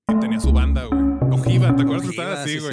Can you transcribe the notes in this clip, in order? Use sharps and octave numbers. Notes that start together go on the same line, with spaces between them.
A3
C#2
C#4
C3
B2
C#4